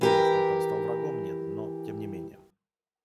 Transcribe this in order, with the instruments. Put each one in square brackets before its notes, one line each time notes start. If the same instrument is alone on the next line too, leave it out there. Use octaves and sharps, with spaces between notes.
[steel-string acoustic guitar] E3 G4 A#4